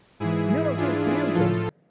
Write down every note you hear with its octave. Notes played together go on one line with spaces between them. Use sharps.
G#2 E3 E4 G#4
D4 F4
E4 G#4
A2 F3 F4 A4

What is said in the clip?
Em 1930,